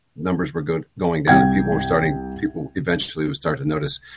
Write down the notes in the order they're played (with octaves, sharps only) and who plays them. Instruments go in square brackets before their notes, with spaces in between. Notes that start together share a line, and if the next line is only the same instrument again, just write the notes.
[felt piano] C2 G5 G#6